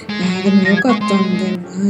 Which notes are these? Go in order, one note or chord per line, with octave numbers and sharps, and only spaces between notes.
G#3
F3
F#3
G#3
F3 A#6
G#6
G#3 C#6
G#3 C6